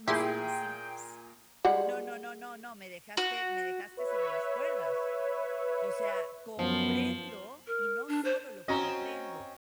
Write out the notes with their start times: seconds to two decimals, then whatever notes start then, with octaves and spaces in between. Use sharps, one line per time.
0.08 A#2 E4 G4 G#4 G5 C6
1.65 G3 G#3 F#5
3.17 F#4
3.97 B4 C#5 E5
6.59 F#2 F3 B3
7.67 A#4
8.08 D4
8.25 C5
8.68 C4 C#4 F#4 D#5 A#5